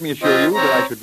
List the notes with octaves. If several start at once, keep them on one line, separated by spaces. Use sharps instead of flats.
C4 F4 D#5
C4 C#5 A#5